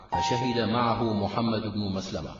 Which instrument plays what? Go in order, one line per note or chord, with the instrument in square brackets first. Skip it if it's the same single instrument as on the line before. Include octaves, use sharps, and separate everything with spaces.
[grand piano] G5 A#5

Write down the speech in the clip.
فشهد معه محمد بن مسلمة.